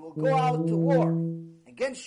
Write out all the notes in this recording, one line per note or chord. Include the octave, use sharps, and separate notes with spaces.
D#3
E3